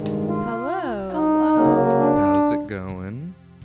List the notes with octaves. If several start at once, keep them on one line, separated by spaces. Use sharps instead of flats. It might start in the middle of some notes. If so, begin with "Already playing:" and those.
Already playing: G2 D#3 G#3
F4
D#4
C#3 F#3 A#3
D4